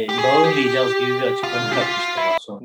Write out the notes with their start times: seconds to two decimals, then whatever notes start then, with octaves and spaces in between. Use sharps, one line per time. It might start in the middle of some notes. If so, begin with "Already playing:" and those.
0.09 G4
0.19 G#4
0.44 G4
1.43 F4
1.72 G4
1.81 F4
2.17 E4